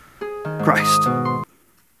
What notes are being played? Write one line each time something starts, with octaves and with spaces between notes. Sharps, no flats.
G#4
D#3
G#2
D#6
B2
C6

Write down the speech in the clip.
Christ.